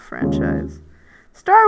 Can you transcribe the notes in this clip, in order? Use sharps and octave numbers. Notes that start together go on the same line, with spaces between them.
D#2 C#3 G#3 C#4 F4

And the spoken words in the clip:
franchise. Star